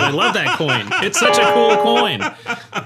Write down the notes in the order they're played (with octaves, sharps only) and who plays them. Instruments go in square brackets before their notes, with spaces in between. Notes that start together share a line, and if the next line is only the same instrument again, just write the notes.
[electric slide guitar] G#4 D5